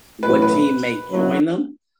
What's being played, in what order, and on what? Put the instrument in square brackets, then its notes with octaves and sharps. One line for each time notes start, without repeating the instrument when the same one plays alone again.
[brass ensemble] A1 A2 F#3 B3 E4 [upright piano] B4
[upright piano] B4
[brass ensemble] F#1 F#2 F#3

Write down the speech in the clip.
What team may join them,